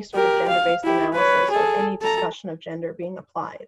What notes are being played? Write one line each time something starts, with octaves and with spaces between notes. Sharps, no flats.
G4 A#4
F5
E4 G4
B4 C#5
G#4 A4
A4 A#5